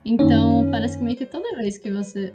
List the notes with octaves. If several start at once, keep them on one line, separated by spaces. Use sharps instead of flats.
F#2 D#3 A#3 C#4 D#4